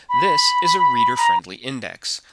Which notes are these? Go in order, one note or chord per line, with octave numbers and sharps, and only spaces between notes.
B5
A#5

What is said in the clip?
This is a reader-friendly index.